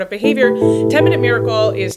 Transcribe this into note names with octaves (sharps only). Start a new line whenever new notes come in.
A3 E4 A4
G4 B4
A2 E4 A4
A2 G4 B4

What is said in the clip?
of behavior, 10 minute miracle is